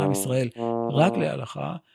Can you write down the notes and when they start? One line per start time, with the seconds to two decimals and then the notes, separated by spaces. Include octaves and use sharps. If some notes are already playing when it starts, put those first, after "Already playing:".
Already playing: G2
0.58 A#2
0.92 A#2